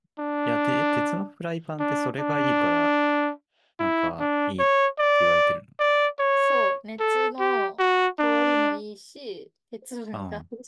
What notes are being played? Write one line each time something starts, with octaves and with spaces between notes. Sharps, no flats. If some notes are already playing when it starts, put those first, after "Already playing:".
D4
D4
D4
E4
D4
C#5
D5
D5
C#5
A4
G4
F#4
D4